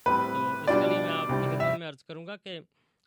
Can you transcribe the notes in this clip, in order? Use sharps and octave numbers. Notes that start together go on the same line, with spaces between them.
A2 G3 C4 B4
B2 G3 D4 F4 D5
C2 C3 G3
E5